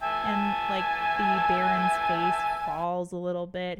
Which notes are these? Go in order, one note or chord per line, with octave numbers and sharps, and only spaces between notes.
E5 G#5 A5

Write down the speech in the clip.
And like the Baron's face falls a little bit.